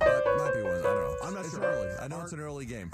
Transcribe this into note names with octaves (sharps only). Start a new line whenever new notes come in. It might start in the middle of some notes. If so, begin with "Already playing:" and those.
D#5
C5 D5
B4 C#5
C5
C5
B4 C#5
C5 D5